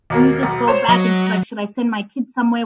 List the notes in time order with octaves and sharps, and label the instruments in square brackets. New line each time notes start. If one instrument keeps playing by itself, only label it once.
[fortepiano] D#2 B2 A#3
B1
C5 C#5
[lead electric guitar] F#3 [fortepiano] D#5